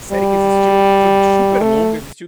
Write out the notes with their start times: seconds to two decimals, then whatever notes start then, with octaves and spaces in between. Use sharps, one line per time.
0.12 G3
1.61 A3